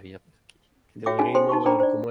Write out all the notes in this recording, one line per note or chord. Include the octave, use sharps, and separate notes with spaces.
F#4 C#5 E5 G5 D6
C#4 D#4 F#4 G#4 G#5
A4 C5 G5 C6
D#4 A5 C6 C#6
D4 C5 G5 A#5 B5 D6
C5 D5